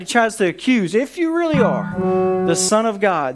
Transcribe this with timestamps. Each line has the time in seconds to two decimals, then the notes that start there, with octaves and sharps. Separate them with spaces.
1.54 E3 G3
1.93 F#3